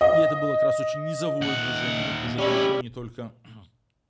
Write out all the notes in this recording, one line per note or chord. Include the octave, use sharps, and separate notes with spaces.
D#5
D#2 F#5
G3 C#4 E4